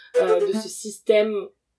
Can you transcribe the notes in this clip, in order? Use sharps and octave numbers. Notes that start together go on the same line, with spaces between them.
B4
A4
G#4
A3